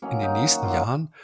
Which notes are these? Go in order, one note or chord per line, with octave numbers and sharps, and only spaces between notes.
D#3 F#3 A#3 C#4
D#4
F#4
D#3 F#3 A#3 F4